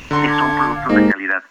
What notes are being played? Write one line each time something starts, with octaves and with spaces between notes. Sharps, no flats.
D3 F#5 A#5 C6
A5 D6 G#6
F5
G#2 A#3 G4 D#5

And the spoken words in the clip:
eh, son productos de calidad.